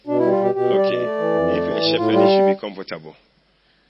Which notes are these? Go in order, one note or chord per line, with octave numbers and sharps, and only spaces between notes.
B2 D4
G3 E4
F4
B2 G4
B2 G4
G3
D5
B2
A3
E3
F2
A3
E3
A2
A2 F4
G3 F4